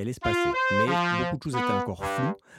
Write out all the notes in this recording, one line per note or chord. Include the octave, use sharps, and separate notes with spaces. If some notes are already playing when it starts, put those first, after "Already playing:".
F4
C5
F3
B3
G2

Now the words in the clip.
allait se passer. Mais beaucoup de choses étaient encore floues